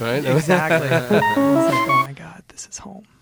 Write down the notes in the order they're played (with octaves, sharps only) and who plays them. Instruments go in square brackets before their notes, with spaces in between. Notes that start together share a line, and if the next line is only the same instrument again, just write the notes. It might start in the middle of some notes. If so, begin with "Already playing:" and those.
[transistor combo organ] G#3
A#5
C#4
E4
C6
C#6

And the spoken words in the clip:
right? exactly. and I was like, "Oh my god, this is home.